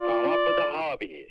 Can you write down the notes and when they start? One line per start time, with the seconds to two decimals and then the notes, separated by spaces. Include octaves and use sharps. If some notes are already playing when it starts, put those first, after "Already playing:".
Already playing: F4 D5
0.29 D5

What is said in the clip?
Come up with a hobby.